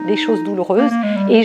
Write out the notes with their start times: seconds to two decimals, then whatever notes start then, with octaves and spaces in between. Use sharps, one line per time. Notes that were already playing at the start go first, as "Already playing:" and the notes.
Already playing: D#4
0.78 A#3
0.90 A#3
1.03 G#3
1.17 G3